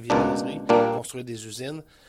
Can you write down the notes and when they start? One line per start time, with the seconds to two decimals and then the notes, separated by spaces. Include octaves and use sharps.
0.10 C#2 B2 A#3 D4
0.69 A#2 G3 A#3 D4